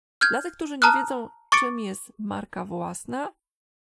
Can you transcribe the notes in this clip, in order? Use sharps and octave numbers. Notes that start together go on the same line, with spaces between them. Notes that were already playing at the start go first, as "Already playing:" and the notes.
F6 G6 G#6
A5 A#5 D#6 F6 F#6
C#6 D6 A6 C#7 D7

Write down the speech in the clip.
Dla tych, którzy nie wiedzą, czym jest marka własna,